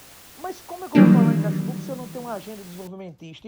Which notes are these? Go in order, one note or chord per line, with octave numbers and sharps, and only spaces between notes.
D#3 E3 F#3 G3 A#3 D4